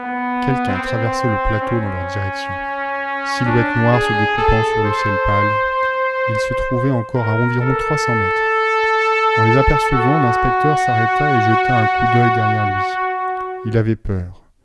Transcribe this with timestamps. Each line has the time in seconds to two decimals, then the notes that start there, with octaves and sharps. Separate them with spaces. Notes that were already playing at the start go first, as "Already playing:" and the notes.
Already playing: B3
0.68 C4
1.61 C#4
3.46 D4
3.92 G#4
4.38 A4
4.85 C5
7.15 A#4
7.61 A4
9.92 F#4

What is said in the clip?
Quelqu'un traversait le plateau dans leur direction. Silhouette noire se découpant sur le ciel pâle. Ils se trouvaient encore à environ trois cents mètres. En les apercevant, l'inspecteur s'arrêta et jeta un coup d'œil derrière lui. Il avait peur.